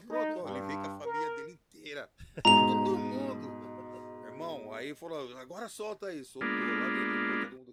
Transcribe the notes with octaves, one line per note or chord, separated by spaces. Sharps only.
D#4
G2
A#4
G#2 B2 A#5 F7
G#3 A#3 B3 D4 F4